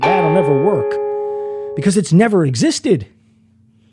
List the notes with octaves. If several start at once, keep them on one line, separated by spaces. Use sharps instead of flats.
G#4 A#4 C#5 G5 A5